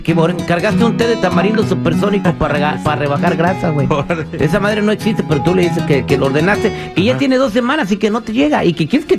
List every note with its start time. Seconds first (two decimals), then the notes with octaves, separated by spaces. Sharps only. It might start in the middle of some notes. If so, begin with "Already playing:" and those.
0.08 D#3 F#3 B3
0.39 D#2 E4
0.59 F#4
0.70 D#3 F#3 B3
0.80 G#4
1.01 D#2 E4
1.31 D#3 F#3 B3
1.62 B2
1.93 F#3
1.98 C#4
2.24 B2
2.55 F#3 C#4
2.85 B2 D#4
3.06 D#4
3.16 F#3 C#4
3.27 F#4
3.47 B2 G#4
3.79 F#3 C#4
4.09 E2
4.39 C#3 E3
4.70 E2 A#4
5.01 C#3 E3
5.31 E2 G#4
5.47 F#4
5.63 C#3 E3 E4
5.79 D#4
5.93 E2 E4
6.09 F#4
6.24 C#3 E3 F#4
6.39 E4
6.54 D#2 F#4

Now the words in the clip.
que cargaste un té de tamarindo supersónico para, para rebajar grasa, güey. Esa madre no existe, pero tú le dices que, que lo ordenaste, que ya tiene dos semanas y que no te llega y que quieres que